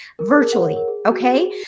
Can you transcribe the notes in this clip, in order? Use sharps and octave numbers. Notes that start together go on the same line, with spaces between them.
A#4
G#4
A#4
F#5
C#5
A#4
G#4
F#4
G#4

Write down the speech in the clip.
virtually. Okay.